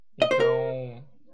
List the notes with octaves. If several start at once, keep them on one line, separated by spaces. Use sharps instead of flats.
D#5
C5
A#4